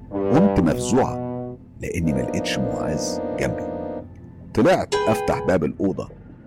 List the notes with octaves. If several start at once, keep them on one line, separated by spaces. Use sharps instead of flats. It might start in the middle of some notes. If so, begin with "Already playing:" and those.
G2
B2
F3 A#3 B3 D4 D#4
G#4 B4 G5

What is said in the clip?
قمت مفزوعة. لأني ما لقيتش معاذ جنبي. طلعت أفتح باب الأوضة.